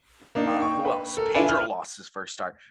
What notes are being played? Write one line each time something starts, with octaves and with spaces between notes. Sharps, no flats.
A#3 D4 D#4
G5 C#6
B4
A4 A#4
D4 E4 F4 B4 D5 G#5
F6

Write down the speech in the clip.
Uh, who else? Pedro lost his first start.